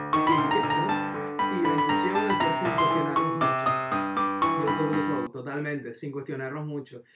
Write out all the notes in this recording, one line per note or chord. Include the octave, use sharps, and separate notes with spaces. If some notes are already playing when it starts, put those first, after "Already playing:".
Already playing: D2
D#3 C#6
B5
C6
D2
A#5
D2
A#5
G2 A5
D3
G2 B5
D3 B5
B5
G2 A#5
G2 A5
B5
C3 A#5
C2
C6
E3
E3 C#6
C3 D6
C3 D#6
G2 D#6
G2 D6
E3 C#6
G2 B5
G2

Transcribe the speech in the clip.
¿Y qué? Perdón. Y la intuición hacer sin cuestionarnos mucho. Just go with the flow, totalmente, sin cuestionarnos mucho.